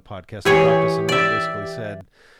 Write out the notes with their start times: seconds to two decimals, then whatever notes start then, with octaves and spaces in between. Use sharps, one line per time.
0.45 E3 G4 G#4 C#5
1.09 D5 E5